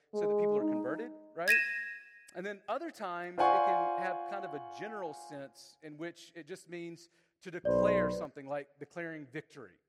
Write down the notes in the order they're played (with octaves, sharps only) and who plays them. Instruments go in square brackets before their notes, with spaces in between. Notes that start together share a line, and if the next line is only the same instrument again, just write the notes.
[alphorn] G#3
D#4
[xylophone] G#6 A#6 D#7 E7
[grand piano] F4 C5 D5 F#5 G#5 C#6
[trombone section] B1 B4 C5 [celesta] D5